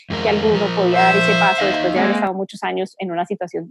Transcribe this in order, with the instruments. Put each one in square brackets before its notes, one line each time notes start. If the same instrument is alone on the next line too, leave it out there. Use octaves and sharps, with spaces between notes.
[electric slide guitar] F2 G#3 A#4
F3 A#4
[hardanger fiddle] C5 E5
[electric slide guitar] D#4 D#5 F5
[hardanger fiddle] G#3 C4 [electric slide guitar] A#3